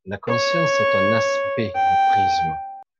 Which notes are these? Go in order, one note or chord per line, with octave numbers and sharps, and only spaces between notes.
C#5
G5